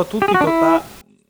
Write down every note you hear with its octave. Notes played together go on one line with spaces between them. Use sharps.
G4
G#4
F#4
D4
E4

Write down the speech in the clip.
a tutti i totali